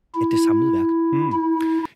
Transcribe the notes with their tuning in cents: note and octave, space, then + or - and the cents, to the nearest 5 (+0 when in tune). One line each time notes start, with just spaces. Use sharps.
E4 +5
E4 -30